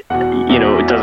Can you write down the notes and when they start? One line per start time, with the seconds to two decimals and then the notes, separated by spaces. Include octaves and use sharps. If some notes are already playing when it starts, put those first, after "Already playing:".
0.10 E2 B2 F#5
0.49 E2 B2